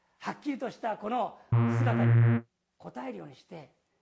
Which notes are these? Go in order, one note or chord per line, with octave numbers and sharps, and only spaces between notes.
A#2